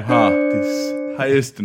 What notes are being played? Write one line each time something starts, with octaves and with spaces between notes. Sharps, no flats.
D4 C5 D5 C#7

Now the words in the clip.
har det højeste